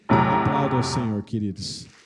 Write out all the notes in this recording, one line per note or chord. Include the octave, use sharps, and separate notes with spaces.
F1 A2 C3 F#3 A#5